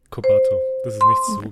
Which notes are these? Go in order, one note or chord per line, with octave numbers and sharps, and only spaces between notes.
C5
C6